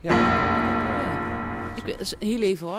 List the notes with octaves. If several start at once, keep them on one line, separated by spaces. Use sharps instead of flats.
F1 A#1 F#2 F3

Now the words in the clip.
ja, dat klopt. Ik heb... eh, ja. Ik, heel even hoor.